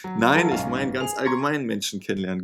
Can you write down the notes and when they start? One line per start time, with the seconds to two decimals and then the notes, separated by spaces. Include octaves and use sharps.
0.04 F#3
0.34 F3 F#3 A3 E4 F4 A4
0.51 B1 G#2 C#4 F5
0.82 G1
1.00 G#4 F7
1.25 A#5 C6 C#6 G#6 C#7